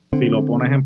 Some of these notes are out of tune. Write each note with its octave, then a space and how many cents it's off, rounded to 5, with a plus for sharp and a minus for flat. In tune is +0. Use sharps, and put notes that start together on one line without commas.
D3 +0 C4 +0